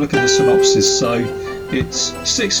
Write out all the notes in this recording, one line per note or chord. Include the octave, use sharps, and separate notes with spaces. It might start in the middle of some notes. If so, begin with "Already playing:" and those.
G4 G5